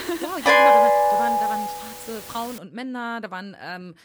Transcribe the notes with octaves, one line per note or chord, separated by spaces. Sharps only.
B4 D5 G#5 C6